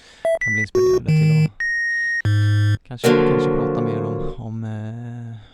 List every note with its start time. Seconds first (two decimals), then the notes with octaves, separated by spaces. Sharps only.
0.25 E5
0.41 B6
0.75 F#4
1.08 D#3
1.60 A#6
2.25 G#2
3.04 D3 F3 F#3 A#3